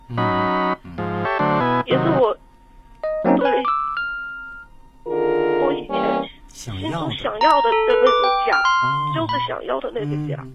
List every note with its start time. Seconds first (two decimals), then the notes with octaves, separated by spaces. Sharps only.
0.18 F#3 C#4 D#4 B5
0.98 G#2 F3
1.25 G4 A4 C#5 E5
1.39 D3 F#3 A3 D4 C5
1.60 B2 B3 E4 G#5
1.91 C3 D#3 F#3
3.04 D#5
3.24 F#3 A#3 C4 C#4 D#4
3.41 B4 G#5
3.65 D6 E6
3.97 F6
5.07 D3 D#3 F4 G#4 A#4
5.89 E3 G3 A#3 C#4
7.41 A#5
7.72 A4
7.90 B4
8.07 D6
8.24 G5
8.53 F6
8.65 C6
9.29 B5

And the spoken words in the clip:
嗯嗯嗯。也是我对我以前。心中想要的的那种家，就是想要的那个家。